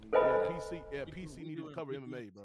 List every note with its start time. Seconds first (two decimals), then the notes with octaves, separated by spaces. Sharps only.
0.13 A4 B4 C5 D#5 G#5 B5